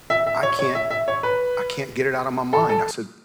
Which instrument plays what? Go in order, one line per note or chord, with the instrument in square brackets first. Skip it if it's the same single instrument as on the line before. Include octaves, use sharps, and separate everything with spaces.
[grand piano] E5
E5
C#5
C#5
E5
E5
C#5
B4
A4
A4